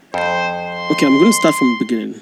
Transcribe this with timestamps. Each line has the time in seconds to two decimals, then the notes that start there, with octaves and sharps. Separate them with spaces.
0.14 F2 C5
0.63 C6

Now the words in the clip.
Okay, I'm going to start from the beginning.